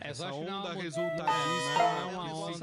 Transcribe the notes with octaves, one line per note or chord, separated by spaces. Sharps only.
E5
B4 D#5 A5 D#6
A4 F5 A#5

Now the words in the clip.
É, Essa que não é onda uma- resultadista Não é, não é uma que se